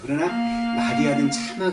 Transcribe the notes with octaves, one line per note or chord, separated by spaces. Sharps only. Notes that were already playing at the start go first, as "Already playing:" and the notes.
A#3 F5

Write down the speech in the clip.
그러나 마리아는 차마